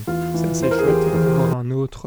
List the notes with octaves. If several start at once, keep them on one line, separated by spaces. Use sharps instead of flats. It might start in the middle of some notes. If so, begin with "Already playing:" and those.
E2 F4
E3
E2 C5
A#4
G#4
E2 G4
G#4
E2
G4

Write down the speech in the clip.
c'est assez chouette d'avoir un autre.